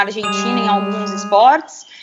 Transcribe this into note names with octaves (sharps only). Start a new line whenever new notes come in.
G3 G#3 G#4 D#6 D#7 F7